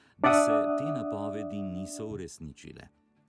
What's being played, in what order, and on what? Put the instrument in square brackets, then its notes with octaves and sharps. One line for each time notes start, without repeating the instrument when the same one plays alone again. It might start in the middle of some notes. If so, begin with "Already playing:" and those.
[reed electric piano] D4 D5 E5 F#5 D#6